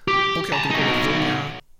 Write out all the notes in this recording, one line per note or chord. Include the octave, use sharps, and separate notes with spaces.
G4
A5 A#5
D#4 F#4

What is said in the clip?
Pokiaľ ten olej vonia